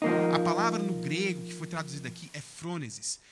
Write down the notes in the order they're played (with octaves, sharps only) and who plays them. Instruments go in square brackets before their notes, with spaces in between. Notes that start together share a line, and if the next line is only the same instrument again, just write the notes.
[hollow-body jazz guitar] F3 A#3 D#4